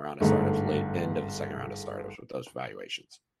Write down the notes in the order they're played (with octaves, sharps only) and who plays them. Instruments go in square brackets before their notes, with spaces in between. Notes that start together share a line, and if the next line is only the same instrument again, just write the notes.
[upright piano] G1 G#2 A3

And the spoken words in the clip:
round of startups, late end of the second round of startups with those valuations.